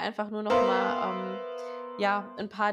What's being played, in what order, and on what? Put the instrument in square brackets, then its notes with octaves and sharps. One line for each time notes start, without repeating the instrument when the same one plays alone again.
[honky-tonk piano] B3 A#4 C5 E5 F5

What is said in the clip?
einfach nur noch mal ähm, ja ein paar